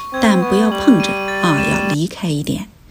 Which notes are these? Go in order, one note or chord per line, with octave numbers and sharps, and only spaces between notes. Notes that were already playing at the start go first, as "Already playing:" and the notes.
Already playing: C#6
C4 G#6
B3 C#6
G3 F#7
D#7
A6
E7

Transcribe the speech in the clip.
但不要碰着啊，要离开一点。